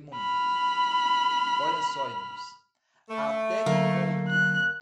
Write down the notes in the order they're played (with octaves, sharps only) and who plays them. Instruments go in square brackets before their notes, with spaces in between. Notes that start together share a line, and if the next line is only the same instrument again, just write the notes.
[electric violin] B5 F6
[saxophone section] A3
[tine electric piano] D3 F#3 [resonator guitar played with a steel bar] A#3
[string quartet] F#6